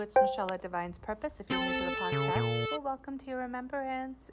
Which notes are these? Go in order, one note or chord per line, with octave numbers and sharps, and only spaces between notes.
C5 G5
C4 A4 A5
C#3
A#2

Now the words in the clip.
It's Michelle at Divine's Purpose. If you're new to the podcast, well, welcome to your remembrance.